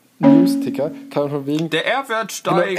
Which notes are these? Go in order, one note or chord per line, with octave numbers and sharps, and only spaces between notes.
A#3 C#4 C#5